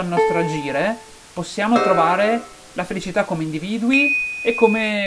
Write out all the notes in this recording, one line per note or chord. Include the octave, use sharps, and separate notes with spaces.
A4
D#4 G4 G#4 C5 D5 F#5 E6
D#7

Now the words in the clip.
al nostro agire possiamo trovare la felicità come individui e come